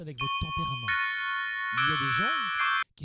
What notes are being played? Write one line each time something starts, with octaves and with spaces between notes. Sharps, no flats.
C#6 D#7 G7
F6 F#6 A6 A#6 C#7 D#7
D6 E6 F#6 G#6 D7 G7
C#6 D6 G6 C7 D7 G7